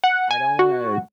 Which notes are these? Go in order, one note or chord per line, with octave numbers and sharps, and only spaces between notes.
F#5
G#5
F#4